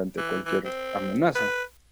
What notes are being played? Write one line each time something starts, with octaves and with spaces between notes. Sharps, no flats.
E3
E3
C4
B4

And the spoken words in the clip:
ante cualquier amenaza.